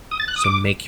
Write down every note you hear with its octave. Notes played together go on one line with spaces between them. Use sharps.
D#6
A6
F#6
D#6
D6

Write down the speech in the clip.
So make